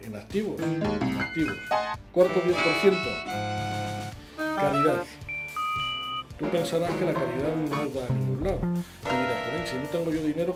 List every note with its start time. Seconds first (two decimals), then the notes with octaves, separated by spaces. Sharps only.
0.59 D#3 E3
0.81 D#2 G#3
1.01 C2
1.20 F#6 C7
1.46 F#6 D#7
1.71 D#5 F#5 G#5 A5 C6
2.21 E3 G4
2.51 E4 F#4 G#4 D5
2.90 F#4 E5
3.27 G#2 F3 F#5
4.38 D#4
4.56 G3
4.73 E5
4.87 F3
5.29 D7
5.56 D#6
5.80 F#7
6.43 F#3 G#3 A#3 C#4 F4
6.61 C#4
6.86 D#2 A#2 D#3 E3 F#3 G#3
7.14 G#1 E2 C5 E5
7.43 D#3 E3 A#3 B3 D#4
7.71 A#1 D#2 A3 C#6 D#6
8.10 C3
8.41 E1
8.63 F3
9.05 D4 A#4 B4 E5 F5 A#5 F6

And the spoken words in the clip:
en activos, en activos. Cuarto 10%, caridad. Tú pensarás que la caridad no da a ningún lado. Y dirás, Corín, si no tengo yo dinero,